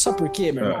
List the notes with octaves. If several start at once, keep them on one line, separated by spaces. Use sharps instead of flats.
G4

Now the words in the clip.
Sabe por quê, meu irmão?